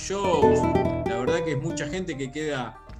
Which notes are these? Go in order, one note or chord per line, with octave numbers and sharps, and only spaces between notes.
D5
B4
E2 B2 B3 D4 A4
E4
G4
E4
G4
B4
D4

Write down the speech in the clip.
shows, la verdad que es mucha gente que queda